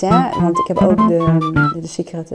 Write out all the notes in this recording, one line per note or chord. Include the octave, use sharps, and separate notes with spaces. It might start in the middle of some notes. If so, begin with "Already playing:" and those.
F3 E6
B5
F3
C6
B5
G3
G#3
A3 C6
C#6
E3
D6
D3 F6
E6